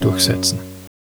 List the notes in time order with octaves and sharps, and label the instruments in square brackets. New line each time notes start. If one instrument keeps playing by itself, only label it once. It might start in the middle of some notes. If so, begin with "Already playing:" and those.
Already playing: [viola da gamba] F#2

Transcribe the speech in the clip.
durchsetzen.